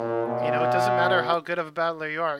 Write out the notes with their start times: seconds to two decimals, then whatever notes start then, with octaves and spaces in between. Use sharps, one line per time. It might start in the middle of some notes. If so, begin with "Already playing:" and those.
Already playing: A#2
0.26 B2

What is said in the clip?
you know, it doesn't matter how good of a battler you are.